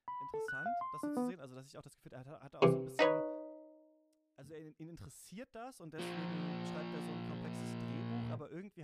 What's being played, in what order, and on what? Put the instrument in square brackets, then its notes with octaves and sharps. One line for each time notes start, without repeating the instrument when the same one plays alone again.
[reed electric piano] B5
A4
F#6
F5
C6
D4
B3
[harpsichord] C3 E3
[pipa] D#4 B4 C#5
[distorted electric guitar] A#2 F3